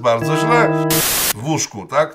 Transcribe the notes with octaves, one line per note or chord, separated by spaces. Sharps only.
D#3 E4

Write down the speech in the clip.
bardzo źle w łóżku, tak?